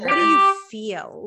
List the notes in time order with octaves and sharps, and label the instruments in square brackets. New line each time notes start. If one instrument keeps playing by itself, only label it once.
[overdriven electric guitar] G4